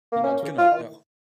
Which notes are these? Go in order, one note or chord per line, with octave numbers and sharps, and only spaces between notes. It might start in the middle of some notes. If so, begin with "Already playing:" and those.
A#3
C#4
F4